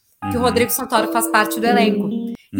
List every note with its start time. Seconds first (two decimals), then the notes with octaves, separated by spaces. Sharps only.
0.22 G5 G#5 D#6
0.95 E4 A#4 B4 D5
1.66 G3 G#3 C4
2.11 A#3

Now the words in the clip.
que uhum. o Rodrigo Santoro faz parte do elenco. Uhum.